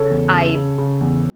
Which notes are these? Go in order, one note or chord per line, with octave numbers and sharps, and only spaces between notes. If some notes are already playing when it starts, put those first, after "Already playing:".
Already playing: C#3 A4 C#5
E2
C#3
C#3
C#3
E2